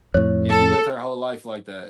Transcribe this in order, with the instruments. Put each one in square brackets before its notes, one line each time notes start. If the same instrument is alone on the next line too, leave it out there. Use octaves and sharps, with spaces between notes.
[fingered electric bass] F2 A2 [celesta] C#5
[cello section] A4